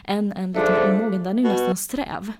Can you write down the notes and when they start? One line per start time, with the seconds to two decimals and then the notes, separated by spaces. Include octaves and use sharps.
0.53 G#2 F3 A3 D4
1.42 B2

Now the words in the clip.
än en lite mer omogen. Den är ju nästan sträv.